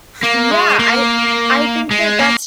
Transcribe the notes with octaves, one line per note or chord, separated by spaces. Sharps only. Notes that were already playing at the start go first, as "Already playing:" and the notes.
A#3
G#3
A#3
G#3
A#3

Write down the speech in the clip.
Yeah, I I think that that's